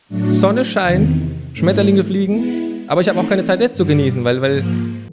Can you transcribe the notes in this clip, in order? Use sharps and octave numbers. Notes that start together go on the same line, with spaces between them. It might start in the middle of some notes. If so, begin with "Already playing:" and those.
A2 F#3 A3 D4 F#4
E2 C3 D#3
G#2 E3 A3 C#4
G#3 B3 E4
E3 A3 C4 D#4
G2 D3 G3
G#2 F3 A#3